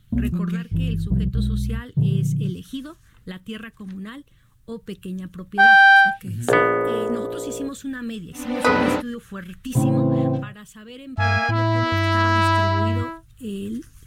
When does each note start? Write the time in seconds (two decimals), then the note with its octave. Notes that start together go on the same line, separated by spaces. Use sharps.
0.12 C2 A#3 B3
0.32 F3
0.71 G1 E3
1.10 B1 C3 F3 G3
1.33 B1 G#3
1.97 A#2 D3 F3 F#3
5.59 G5
6.49 A#1 B3
8.30 B3 C4 D4
8.65 F1 B1 B4 D#6
9.75 A2 C#3 E3 C4
11.18 G2 A#3 E5 G#5
11.49 A2 E4
11.92 G2